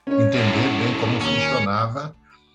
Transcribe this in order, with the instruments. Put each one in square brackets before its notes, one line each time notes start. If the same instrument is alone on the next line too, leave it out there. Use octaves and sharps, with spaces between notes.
[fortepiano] C#4 C#5
[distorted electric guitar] F#2 A2
[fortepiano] D#2 [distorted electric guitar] C#4